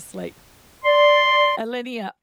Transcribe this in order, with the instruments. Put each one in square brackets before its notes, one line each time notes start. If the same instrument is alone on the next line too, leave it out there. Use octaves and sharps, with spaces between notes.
[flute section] D5 [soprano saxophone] C6